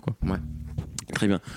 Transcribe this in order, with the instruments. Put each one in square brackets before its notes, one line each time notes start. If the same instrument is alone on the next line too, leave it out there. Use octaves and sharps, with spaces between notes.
[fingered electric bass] A1 D2 D3 A#3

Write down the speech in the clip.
Quoi. Ouais. Très bien.